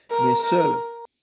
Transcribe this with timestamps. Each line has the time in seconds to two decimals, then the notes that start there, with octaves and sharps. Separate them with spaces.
0.10 A#4
0.42 A#4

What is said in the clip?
mais seul